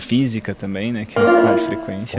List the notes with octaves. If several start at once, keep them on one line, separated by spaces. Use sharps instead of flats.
A#3
F4
E4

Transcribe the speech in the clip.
Física também, né? Que é radiofrequência.